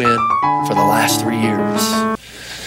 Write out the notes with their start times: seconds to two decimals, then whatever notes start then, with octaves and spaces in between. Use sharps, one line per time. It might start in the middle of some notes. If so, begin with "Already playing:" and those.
0.05 E6
0.18 D6
0.30 C#6
0.42 D3 G#5 B5
0.59 D3
0.76 D3 G#5 B5
0.92 D3
1.09 A2
1.26 A2
1.43 G#3
1.59 G#3
1.75 A3
1.93 A3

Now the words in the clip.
in for the last three years.